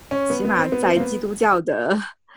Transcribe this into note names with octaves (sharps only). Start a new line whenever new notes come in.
C#4
B3
B3
C4
B3
C4
A#3
B3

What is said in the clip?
起码在基督教的。